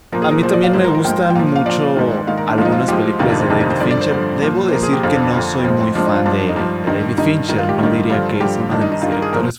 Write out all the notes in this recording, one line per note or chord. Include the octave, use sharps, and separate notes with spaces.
A#2 F3 A#4
G#4
A#4
A#2 F3 C5
D5
F5
G#2 F3 C5
A#4
A#4
G#2 F3 G5
G5
A#2 F3 F5
F5
A#2 F3 D5
G#2 D#3
G#2 D#3 F5
A#4
D4
G#2 F3 D#4 F4
F4
G#2 F3 G4
F2 C3 D#3 F4
D4
C4
F2 C3 D#3 D4
D#4
C5
G2 D3 F3 D5
D5
C5
G2 D3 F3
A#2 F3
C5
A#2 F3 A#4
G#4
G4
F2 D3 F3 F4
D4
D4
F2 D3 F3 D4
G#2 F3 C4
C4
G#2 F3 D4
D#4
F4
G2 F3 D4
D#4
G2 F3 D4
G2 D#3
G2 D#3 D#4
G2 D#3 D#4
F4
G4
G2 D#3
G2 D3 F3 F4
G2 D3 F3 G4
G2 D#3 D4
D#4
D#4
G2 D#3 F4
A#4
G#4
A#2 F3 A#4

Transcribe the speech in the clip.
a mí también me gustan mucho algunas películas de David Fincher. Debo decir que no soy muy fan de, David Fincher, no diría que es uno de mis directores